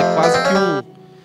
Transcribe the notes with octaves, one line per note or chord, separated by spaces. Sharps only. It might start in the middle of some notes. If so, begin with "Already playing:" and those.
Already playing: F2 C3 F3 A3
B3
C4
C#4
G3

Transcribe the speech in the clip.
É quase que um,